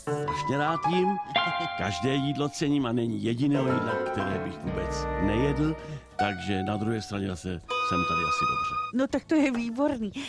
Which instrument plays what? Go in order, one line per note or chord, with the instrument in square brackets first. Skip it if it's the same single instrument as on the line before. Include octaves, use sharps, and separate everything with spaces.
[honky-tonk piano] D3
B5
D6
G#5
[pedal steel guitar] F5 G5 C6 F6
[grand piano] F#3 A#3 A4 A#4 C5 E5
G2 G#3 A#3 E6 F6
C4 F#4 A4 C5 B5 G6
F#3 G5
C2 F5 C6 G6
D3 A3
[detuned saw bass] B1 [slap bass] D3 G#3 [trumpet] D4 [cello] A#4 D#5
[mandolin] F#5
[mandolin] B4 [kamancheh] D#6